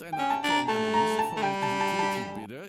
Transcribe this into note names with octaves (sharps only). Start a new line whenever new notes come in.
G5
C#4
A5
D4
A#5
A3 A5
A#5
A5
A3
G3 G5
A5
A5
A5